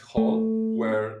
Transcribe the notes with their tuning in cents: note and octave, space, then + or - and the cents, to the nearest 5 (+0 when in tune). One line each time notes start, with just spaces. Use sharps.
A3 +15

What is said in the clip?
hole where